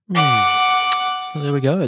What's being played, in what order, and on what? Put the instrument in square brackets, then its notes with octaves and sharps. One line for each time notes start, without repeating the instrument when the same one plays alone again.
[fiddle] F#5 D6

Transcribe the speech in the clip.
Hmm. So there we go.